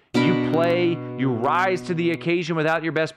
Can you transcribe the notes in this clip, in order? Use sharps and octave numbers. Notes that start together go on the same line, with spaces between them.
B2 D4 A#4 B5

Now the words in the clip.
you play, you rise to the occasion without your best